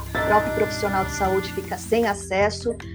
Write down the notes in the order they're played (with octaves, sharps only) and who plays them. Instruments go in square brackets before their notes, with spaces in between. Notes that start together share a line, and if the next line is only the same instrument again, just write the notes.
[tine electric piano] A#2 [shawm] D4 [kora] D#4 E5 [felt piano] A6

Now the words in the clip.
o próprio profissional de saúde fica sem acesso